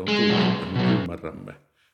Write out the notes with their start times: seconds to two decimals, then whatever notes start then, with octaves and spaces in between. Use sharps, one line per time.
0.08 G#3
0.30 B2 F#3
0.76 B2 F#3